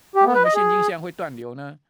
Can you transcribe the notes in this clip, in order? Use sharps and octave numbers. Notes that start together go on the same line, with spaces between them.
G4
B3
B4
D#5
G#4